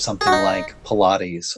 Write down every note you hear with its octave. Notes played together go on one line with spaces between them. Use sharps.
G#4
F#4
D#4